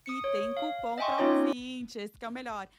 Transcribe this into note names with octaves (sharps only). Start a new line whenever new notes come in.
D#6 C#7
C#5
F5
D#5 E5 G5 G#5 C6 C#6
B3 C#4 D#4 F4 C#5 A#6